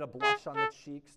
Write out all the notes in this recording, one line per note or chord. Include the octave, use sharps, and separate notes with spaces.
G#4
A4